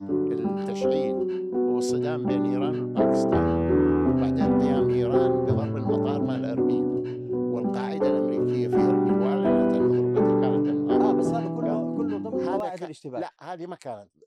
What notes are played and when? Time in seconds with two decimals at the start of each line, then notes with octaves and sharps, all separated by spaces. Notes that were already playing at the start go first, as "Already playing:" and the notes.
Already playing: G2
0.09 D3 F#3
0.44 G3
0.81 C4 G4 C5
1.17 F#3
1.52 B3 F#4
1.89 B2
2.25 G3 D4
2.61 B2
2.97 G3 C4 E4 A4
3.32 E2
3.69 D3 F#3
4.05 C3
4.41 G3 B3
4.77 B2
5.12 F#3 C4 G4
5.49 A2
5.85 G3 D4 A4
6.21 C3
6.56 F#3 B3 D4 F#4
6.93 B2
7.29 F#3 B3
7.64 G3
8.00 D4 A4 C5
8.37 B2
8.73 G3 D4 F#4
9.09 G3
9.44 B3 E4 B4
9.80 B2
10.16 G3 D4 A4
10.53 D3
10.89 F#3 B3 D4 G4
11.25 E3
11.61 B3 E4
11.96 G2
12.32 F#3 C4